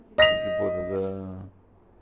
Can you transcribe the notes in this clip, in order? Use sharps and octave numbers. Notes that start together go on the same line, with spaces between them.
D#5 A#6 B6 F7